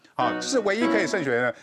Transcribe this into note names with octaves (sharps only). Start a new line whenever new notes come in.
B2 F#3 B3 D#4 F#4
B2 A#3 C#4 E4